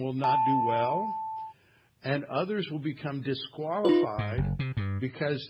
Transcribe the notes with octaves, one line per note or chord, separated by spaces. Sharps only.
A5
D#4 F4 B4
G#2
F#1
C3
G2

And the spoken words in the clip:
will not do well, and others will become disqualified because